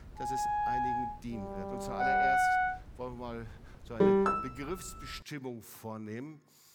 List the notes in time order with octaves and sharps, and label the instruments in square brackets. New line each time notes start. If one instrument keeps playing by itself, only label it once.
[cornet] G#5
G3
[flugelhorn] F#5
[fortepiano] G3
E6